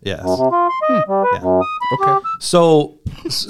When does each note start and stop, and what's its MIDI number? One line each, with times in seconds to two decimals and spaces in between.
0.20 0.34 42
0.36 0.48 48
0.52 0.67 65
0.69 0.79 84
0.82 1.03 75
1.08 1.23 55
1.23 1.33 71
1.40 1.61 42
1.61 1.77 87
1.82 1.95 83
2.00 2.17 67
2.25 2.34 88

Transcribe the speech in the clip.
Yes. Hmm. Yeah. Okay. So,